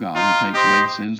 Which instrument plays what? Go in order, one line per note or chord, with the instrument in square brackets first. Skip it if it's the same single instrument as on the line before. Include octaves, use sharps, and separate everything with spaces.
[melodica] D#4 [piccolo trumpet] F4
[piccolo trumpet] G4 [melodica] C5 D#5